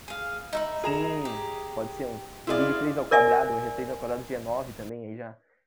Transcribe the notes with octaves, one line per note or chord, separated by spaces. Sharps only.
G#4 F5
D#4 E5 B5
G#4 A#5 E7
G4
E4 G#4 C5 D5 D#5 F5
A#4 D5 E5 G#5